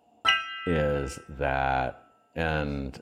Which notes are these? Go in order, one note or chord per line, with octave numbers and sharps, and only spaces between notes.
E6 G6 B6 D#7 F7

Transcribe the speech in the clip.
is that, and